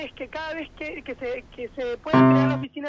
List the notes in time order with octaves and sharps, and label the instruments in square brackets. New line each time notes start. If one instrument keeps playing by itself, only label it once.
[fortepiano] C3